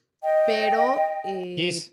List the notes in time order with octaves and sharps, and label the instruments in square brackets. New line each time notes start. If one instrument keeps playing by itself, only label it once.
[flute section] D#5 G5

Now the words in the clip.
pero eh,